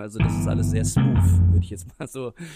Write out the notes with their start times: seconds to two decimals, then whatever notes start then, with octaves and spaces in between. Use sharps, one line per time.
0.20 G1 C#2 E3
0.96 C3 G#3 A#3
1.14 D1 A1 F2